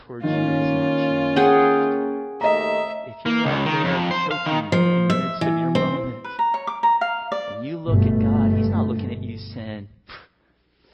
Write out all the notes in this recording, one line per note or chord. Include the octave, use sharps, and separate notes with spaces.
D#3 A#3 C#4 F4
G#4 F#5 G5
D#2 A3 D#5 E5 A#5
A#3
C#2
D#3
F2
C5
F5
D#3
F3
E5
E3
C4
B4
A#5
C#5
D6
A#5
F5
D5
G1 G2 B2 A3